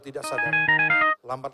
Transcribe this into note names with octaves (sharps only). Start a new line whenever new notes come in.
D#4 D#5
G#5
D#3
G#5
D#3 A#5
G#5
D#4 F5
D#5